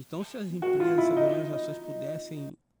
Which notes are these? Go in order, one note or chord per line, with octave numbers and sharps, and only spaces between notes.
F#4
F4
E4
D#4